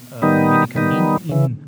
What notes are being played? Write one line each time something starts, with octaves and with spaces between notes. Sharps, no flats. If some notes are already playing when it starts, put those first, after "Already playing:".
D#3 G3 B3 D#4
D#3 G3 B3 D#4
C#3 E3